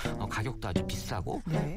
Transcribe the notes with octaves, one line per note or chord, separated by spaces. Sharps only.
D#1 G#1 A#2 D#3
A2
F#2 B2 F#3 G3
D#1 F3 F#3 G#3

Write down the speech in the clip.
어, 가격도 아주 비싸고 네.